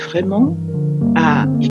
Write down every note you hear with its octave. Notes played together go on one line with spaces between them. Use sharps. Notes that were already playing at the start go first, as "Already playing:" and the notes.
G2 F3
F3
G2 E3
D3 F3
G2 G3 A#3
D3
C4
A#3